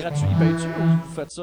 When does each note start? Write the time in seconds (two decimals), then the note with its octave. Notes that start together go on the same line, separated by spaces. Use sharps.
0.10 D3
0.22 G2
0.33 E3